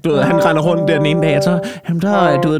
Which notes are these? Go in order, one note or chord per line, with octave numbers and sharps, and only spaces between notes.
G3
G3
F3